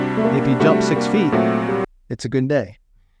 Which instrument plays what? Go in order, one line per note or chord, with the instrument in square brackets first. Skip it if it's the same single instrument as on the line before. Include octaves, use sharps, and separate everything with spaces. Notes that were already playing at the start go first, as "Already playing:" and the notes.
Already playing: [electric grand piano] C3 G3 D4 F#4
[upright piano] A3
A#3
[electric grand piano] C3 G3 D4 F#4 [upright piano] A3
[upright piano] A#3
[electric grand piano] A#2 F#3 C4 F#4 [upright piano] A3
[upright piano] G3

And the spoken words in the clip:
If you jump six feet, it's a good day.